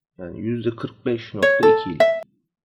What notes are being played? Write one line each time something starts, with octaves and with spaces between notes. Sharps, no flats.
C#5
A4
E5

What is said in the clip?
Yani %45.2 ile.